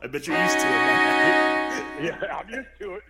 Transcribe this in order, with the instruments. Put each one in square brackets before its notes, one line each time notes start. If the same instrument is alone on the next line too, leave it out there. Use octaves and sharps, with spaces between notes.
[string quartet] C#4 D#4 F#4 D#5 G#5 C#6